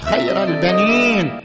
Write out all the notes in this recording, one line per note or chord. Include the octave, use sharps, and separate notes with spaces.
C3 E5
C3 D#5
D3 D5
D3 D#5
G3 E5
A#3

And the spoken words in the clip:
خير البنين